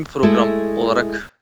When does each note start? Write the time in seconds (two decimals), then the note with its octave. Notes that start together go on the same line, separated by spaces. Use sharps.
0.23 G#3 A3 E4